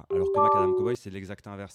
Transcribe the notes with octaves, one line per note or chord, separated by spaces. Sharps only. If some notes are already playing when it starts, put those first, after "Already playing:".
G4
D5 A5 D6
F#4